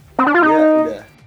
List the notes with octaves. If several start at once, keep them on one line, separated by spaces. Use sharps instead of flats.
C4
D4
F4
D#4